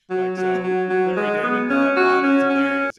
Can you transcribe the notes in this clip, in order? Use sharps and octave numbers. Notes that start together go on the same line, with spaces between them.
F#3
F#3
F#3
F#3
G#3
B3
C#4
F#4
C#4
C#4